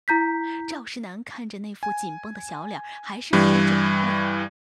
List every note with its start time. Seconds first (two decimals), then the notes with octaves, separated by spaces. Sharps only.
0.08 E4 A#5 G6 B6
1.83 G#5
3.33 G2 E3 G3